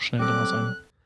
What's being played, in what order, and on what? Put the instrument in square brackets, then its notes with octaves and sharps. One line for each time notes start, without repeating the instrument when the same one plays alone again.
[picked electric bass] F#3 G3 [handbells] C4 A4 [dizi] D6 [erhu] F#6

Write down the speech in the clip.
schnell da sein.